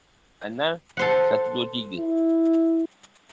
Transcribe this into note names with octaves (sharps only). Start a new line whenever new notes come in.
A4 C5 F#5
E4